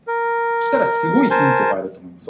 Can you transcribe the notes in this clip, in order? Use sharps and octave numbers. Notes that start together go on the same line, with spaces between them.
A#4
A#4 C5 G#5 A5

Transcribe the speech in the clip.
したらすごいヒントがあると思います。